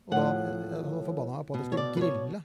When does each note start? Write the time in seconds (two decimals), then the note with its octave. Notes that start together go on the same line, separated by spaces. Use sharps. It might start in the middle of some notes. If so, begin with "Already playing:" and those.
0.11 A2 F3 F#5
1.54 B2
1.72 C#5
1.77 D5
1.97 B4
2.01 C#5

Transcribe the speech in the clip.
Og da jeg jeg hadde forbanna meg på at jeg skulle grille.